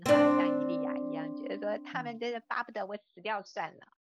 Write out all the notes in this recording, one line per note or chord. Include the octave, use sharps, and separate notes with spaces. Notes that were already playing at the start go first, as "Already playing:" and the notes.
C4 D4